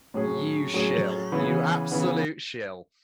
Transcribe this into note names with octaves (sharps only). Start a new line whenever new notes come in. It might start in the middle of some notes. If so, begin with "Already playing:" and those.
A2 F#3 C#4 G#4
A2 F#3 C#4 G#4
C#3 E3 B3
C#3 E3 B3